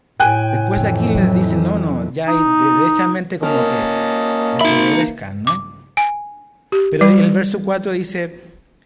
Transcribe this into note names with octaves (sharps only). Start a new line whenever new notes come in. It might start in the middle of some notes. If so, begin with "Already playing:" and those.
A2 G5 G#5 F#6
F2 D3 E3
F#3
D#4
A#3 C#4 A#4 D#5 A5
D#4 E5 B5
D6
G#5
G4
G3